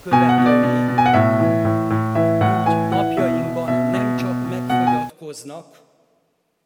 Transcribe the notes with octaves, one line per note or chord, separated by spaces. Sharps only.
B2 G#5
F#5
B2
D5
B2
B2
G#5
F#5
A2 E5
E3
A2
A2
E3 E5
A2 F#5
E3 G#5
E3 F#5
B2 E5
B2
B2 E5
B2
B2
B2
B2 F#5
G#5